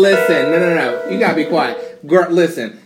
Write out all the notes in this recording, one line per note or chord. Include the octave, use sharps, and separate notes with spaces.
A#4 B4 E5 B6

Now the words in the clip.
Listen, no, no, no. You gotta be quiet. Girl, listen.